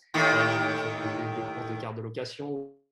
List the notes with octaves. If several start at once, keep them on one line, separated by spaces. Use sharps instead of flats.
D#2 A2 D#3